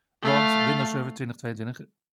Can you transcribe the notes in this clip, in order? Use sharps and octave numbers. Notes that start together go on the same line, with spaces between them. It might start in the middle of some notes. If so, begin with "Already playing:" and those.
A3 F5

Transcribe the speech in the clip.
Want Windows Server 2022